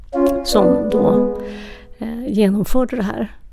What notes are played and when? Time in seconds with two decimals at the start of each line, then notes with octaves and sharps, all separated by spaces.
0.14 C#4 F4
0.53 B3 D4
0.92 G#3 B3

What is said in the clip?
Som då eh, genomförde det här.